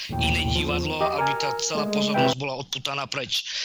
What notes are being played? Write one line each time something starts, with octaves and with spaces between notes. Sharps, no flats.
A#1 D#2 A2 G5
E2 F3
G4 D#5
A#4 G#5
G#3 A3
C3 E3 B4 E5 G5